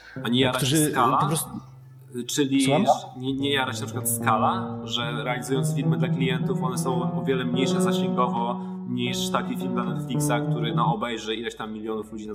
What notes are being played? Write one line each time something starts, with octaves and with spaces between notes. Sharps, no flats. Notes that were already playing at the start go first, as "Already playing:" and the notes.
C3
A#2
A2
A#2
A#2
D3
C#3
D#3
E3
F#3
F3
F#3
F3
E3
F3
F#3
F3
F#3
F#3
F3
F#3
D3
D3
D#3
E3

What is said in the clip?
A nie jarać którzy skala? Po prostu... Czyli nie, nie jarać na przykład skala, że realizując filmy dla klientów, one są o wiele mniejsze zasięgowo niż taki film dla Netflixa, który no, obejrzy ileś tam milionów ludzi na